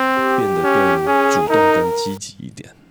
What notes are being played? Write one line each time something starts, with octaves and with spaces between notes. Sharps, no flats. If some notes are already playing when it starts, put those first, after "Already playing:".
Already playing: C4
G4
C#4
C#4 G#4
D#4 A#4